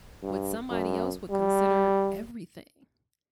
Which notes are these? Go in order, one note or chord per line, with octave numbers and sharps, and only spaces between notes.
G2
F#2
G3